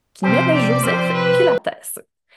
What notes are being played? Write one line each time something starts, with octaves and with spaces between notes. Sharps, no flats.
C3 F3 C4 G4 C5
D5
C3 F3 C4 G4 C5
B4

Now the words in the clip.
qui vient de Joseph Pilates.